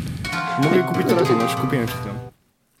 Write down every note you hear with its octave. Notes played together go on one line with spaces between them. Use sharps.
F#4
F3 F4
C3 F#4
A#2
A4
F3 G#4
G4
B2
B2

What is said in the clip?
Mogę jej kupić no telefon, no już kupiłem przed chwilą.